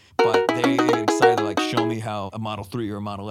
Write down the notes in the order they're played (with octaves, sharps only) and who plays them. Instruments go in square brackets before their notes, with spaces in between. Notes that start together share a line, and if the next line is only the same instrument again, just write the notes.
[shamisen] F#4 A#4
F#4 A#4
E4 G#4
C#4 E4
D#4 F#4
A#4
E4 G#4
E4 G#4
F#4 A#4
E4 G#4
D#4 F#4
E4 G#4